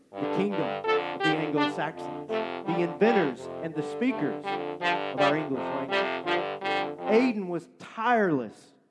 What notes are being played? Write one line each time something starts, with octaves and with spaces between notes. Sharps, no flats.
G2 D3
G2
D3
F2 D3 A4
F2 D3 G4
G2 D3 D4
F2 D3
F2 C3 A3
F2 D3 G3
F2 D3 G3
F2 C3
G2 D3
G2 D3 A3
F2 D3 G3
G2 D3 F3
F2 C3 G3
F2 C3
F2 C3 G3
G2 D3 F3
F2 D3 G3
F2 C3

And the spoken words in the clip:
the kingdom of the Anglo Saxons, the inventors and the speakers of our English language. Aidan was tireless